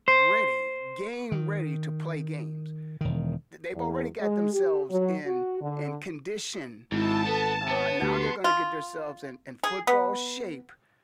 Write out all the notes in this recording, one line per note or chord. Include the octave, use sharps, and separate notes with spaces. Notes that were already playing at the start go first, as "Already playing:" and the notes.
C5
D#3
E1 D#3
E2
G#3
G4
F#3
F#4
D3
G#1 G#2 E4 A5
B3 A4
B3 C#5
D2 G4 C6
F4
G#4
B3